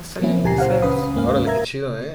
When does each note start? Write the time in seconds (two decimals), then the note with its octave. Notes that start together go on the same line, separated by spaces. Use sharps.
0.22 F3 F#3 A#3 C4 C#4 E4
0.44 C#2 A#2 G4 G#5 A#5 C7
0.58 C5 F5 F#5
0.82 C#2 C#4 B4 B5 D#6
1.14 D#2 G#2 A#3 C#4 F5
1.46 A#4 E5 A#5 G#6